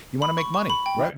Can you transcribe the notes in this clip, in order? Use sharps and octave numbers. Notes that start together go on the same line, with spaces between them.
B5
C#6
C#6
B5
G5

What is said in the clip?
You want to make money, right? Right.